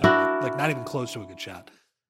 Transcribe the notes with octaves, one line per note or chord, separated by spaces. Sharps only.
D4 E4 F#4 A#4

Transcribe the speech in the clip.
him. Like like not even close to a good shot.